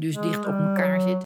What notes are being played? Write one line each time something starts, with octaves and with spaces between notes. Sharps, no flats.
G#3
G3
F#3